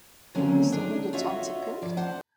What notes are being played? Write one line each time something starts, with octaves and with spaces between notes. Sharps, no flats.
D#2 D3 F#3 A#3 C4 C#4
D4 D#4 G#4 A4
F4 F#4 C#5 D#5 E5 F#5
F2 D5
C5 F#5 A5